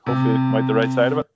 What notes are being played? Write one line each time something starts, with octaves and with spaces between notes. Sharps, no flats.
C3